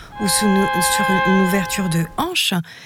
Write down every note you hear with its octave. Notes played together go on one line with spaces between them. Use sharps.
C5 G#5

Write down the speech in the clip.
ou sur une ouverture de hanche,